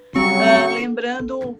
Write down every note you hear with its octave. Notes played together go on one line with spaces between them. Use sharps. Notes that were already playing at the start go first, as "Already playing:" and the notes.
C#3 F#3 G3 C4 C#6